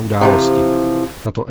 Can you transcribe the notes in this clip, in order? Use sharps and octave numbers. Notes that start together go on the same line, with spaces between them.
C3 E3 F3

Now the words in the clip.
události. Tato